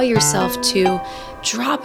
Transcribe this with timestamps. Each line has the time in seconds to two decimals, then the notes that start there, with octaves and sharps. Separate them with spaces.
0.16 D3
0.40 B3
0.86 G5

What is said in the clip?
yourself to drop